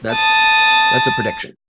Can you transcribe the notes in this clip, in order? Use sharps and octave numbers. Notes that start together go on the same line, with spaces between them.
A5 D#6